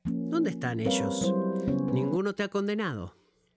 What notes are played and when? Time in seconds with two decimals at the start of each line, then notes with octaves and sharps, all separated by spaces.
0.05 F3 A#3 C#4
0.85 G3 C4 A#4 B4 C#5 F5
1.21 F#3 G3 E4 C5
1.68 C#3 B3 C#4 C#5
1.88 B4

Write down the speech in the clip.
¿dónde están ellos? ¿Ninguno te ha condenado?